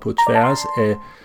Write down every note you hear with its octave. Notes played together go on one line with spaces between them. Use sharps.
A#5
D5
A5
C6